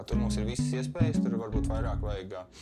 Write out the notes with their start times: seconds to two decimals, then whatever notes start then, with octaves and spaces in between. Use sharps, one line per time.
0.12 B1 G#3
0.59 D3 B3
1.00 A2 C3 A#3 C#4
1.14 F#3 G#3 C#4
1.52 E1 A#1 C#4